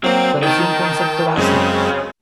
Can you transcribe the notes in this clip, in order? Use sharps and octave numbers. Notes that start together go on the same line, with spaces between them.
F#3 A#3 C4
D#3 G5 A5
F#2 C#3 G#3 C4